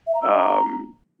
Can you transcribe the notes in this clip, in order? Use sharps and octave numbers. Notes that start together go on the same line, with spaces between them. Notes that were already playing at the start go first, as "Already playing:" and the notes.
E5
A#5
E6
D#5
A#5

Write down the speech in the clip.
Um,